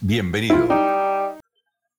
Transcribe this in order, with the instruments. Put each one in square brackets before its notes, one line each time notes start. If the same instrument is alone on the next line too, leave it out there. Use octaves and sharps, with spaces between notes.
[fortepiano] E4 F4
[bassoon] G3 [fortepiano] D#4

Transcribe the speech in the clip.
Bienvenido.